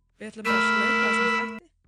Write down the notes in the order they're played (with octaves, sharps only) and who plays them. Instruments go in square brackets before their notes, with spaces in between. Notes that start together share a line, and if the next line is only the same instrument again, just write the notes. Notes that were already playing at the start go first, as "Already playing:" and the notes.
[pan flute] A3 [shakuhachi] A#4 [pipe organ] B5 E6